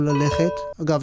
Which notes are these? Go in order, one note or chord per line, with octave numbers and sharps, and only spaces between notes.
B5
A4
C6
B5
D5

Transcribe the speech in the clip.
ללכת, אגב,